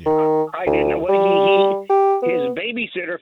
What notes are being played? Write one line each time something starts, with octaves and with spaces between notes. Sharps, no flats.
D#3
D2
G3
G4
B3